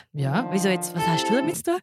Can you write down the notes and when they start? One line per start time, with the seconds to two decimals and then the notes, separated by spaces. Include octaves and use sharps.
0.17 D3 D#3 F3
0.98 C4 E4 G4 A4